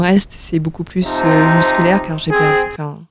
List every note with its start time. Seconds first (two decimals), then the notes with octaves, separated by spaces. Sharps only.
1.04 C3 F3 C4 D#4
2.31 C4 G#4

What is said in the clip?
restent, c'est beaucoup plus euh, musculaire car j'ai perdu, enfin,